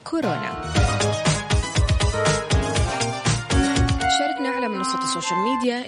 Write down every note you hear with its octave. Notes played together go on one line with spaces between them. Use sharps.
A3 A#3 F4 F#4
G3 B3 F5
D#3 D#5
E3
D5
G#3 A4 A#4 D#5
F2 D#3 F3 A3 C#4
C3 G5
C#4 F#4
F5 F#5
B4
C4
C5 A5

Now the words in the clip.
كورونا. شاركنا على منصة ال social media